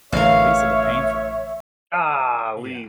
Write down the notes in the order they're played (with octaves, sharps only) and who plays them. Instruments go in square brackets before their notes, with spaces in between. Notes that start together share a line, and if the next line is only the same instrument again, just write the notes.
[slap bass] A1 D3 [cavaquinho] A#4 F5 [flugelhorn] C#5 [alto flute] E5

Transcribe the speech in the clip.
Lisa the Painful. Ah, Lee, Yeah.